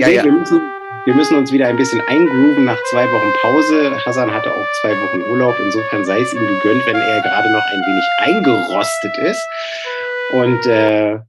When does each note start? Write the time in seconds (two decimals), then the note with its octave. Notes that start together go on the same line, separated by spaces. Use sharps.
0.21 G4
0.79 G4
1.08 G#4
1.67 A#4
2.25 B4
2.84 C5
3.72 C#5
4.31 D5
4.89 C#5
5.19 C#5
5.47 D5
5.76 C#5
6.06 D5
6.35 C#5
6.94 F5
7.23 F#5
7.82 F5
8.41 F5
8.69 E5
9.86 B4
10.45 A#4